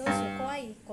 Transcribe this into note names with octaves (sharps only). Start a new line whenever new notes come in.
G2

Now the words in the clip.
うん。どうしよう怖い言